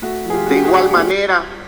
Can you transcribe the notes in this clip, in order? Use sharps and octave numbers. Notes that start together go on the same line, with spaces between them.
A3 F#4
F3 G#4
F4 G4
F3 F#4
G4
F#4 G#4
D4
A3